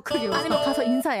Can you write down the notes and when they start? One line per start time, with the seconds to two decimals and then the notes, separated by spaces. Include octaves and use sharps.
0.11 D4
0.22 A4
0.32 E4
0.51 D4 E5
0.82 E5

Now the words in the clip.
크게 웃어. 아니면 가서 인사해,